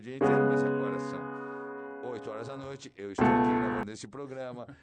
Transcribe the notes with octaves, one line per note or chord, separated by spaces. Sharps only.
C#3 G#3 B3
C#2 B2 A3